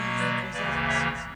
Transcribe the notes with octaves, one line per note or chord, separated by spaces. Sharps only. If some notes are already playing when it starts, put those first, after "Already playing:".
Already playing: B2 F#3 A#3
B4 D5
D2 C#3 E3 A#3 B4 D5
C#5 E5